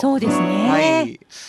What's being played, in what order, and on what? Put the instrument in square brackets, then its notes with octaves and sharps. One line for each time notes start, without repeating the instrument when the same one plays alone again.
[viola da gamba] F#3 E4 C#5 [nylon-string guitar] B3 D4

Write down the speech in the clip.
そうですね。はい